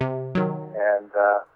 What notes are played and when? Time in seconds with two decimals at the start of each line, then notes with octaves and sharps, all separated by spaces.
0.01 C3
0.35 D#3 F#3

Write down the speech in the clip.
and uh,